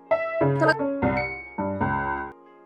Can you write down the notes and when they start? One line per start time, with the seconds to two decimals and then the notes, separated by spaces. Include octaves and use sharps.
0.11 E5
0.41 C#3
0.65 A4
0.79 C#4
1.02 C2
1.17 C#7
1.58 G2
1.81 C#2